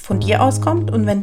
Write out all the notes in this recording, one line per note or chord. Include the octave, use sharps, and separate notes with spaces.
G#2
G2
G#2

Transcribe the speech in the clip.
von dir auskommt und wenn